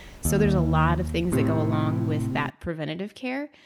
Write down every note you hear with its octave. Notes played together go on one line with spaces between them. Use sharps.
D#2
A2 C3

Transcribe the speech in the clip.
So there's a lot of things that go along with that preventative care